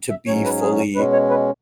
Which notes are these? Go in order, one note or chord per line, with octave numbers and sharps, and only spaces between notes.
E5
G#2 F#3 C#4 C#5
B4
G#4
B2 G#3 C#4 B4
C#5
B4